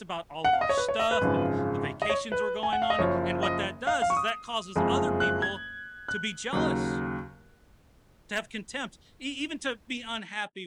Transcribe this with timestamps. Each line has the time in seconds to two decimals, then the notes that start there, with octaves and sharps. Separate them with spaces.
0.44 F#5
0.53 F5
0.61 D#5
0.69 C#5
0.77 B4
0.89 C#5
1.00 D#5
1.11 B4
1.21 G#1 F#2 C#3 F3 G#3
2.02 D#5
2.10 C#5
2.32 B4
2.63 G#5
2.73 F#5
2.82 F5
2.90 D#5
2.99 F#1 F#2 F3 C#5
3.43 D#5
3.87 F5
4.02 F5
4.10 C#6
4.17 D#6
4.76 F#1 F2 F3 G#3
5.20 F#6
5.42 G#6
6.08 F#6
6.53 D#2 C#3 F#3